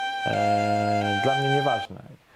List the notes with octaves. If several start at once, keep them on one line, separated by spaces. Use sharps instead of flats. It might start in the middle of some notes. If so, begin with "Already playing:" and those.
Already playing: G5
F5
G5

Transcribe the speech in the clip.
e, dla mnie nieważne.